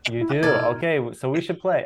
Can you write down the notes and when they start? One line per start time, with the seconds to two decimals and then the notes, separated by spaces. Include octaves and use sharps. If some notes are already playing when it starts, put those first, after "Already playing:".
0.21 E4
0.43 B2 D#4 A4 A#4 D5 G#6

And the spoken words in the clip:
you do? Okay, so we should play.